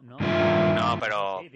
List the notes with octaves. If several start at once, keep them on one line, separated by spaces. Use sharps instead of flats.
G2 D#3 A#3 D4 F4 E5